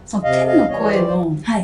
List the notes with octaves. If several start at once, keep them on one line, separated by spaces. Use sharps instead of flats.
C3 D#5 F5
D#5 F5
E3 G3 C#5 D#5
D#5
C5 D5
C5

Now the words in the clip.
その天の声のはい。